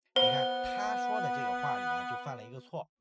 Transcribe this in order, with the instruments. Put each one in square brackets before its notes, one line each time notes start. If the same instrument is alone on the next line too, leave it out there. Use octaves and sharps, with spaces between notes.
[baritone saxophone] B3 [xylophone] C5